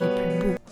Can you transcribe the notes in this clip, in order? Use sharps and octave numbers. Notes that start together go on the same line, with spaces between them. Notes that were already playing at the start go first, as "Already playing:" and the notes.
Already playing: B2 G3 B3 B4 C#5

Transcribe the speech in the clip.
les plus beaux